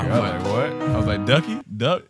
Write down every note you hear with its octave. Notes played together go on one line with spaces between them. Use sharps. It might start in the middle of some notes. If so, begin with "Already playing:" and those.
Already playing: D#3
B2
B4
D#4